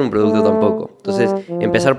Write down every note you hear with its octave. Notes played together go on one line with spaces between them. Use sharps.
A3
G3
F3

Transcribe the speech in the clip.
un producto tampoco. Entonces, empezar